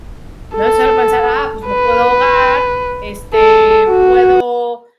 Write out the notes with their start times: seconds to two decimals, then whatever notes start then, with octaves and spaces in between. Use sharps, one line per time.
0.55 A4
1.67 B4
3.35 A4
3.90 F#4